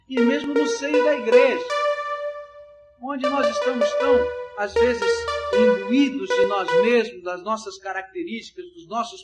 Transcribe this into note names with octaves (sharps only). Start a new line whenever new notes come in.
A#4
A#4
B4
B4
D5
D5
D5
B4
D5
B4
A#4
A#4
D5
B4
B4
B4